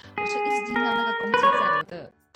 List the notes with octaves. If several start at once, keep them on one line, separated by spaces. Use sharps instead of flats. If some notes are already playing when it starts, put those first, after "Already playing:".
G#4
A#4
B4
C#5
D5